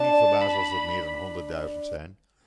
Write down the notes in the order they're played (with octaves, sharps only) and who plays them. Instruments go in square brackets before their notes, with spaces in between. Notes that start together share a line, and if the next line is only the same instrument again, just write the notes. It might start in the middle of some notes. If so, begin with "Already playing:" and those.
Already playing: [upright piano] D4 [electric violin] A5
[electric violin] B5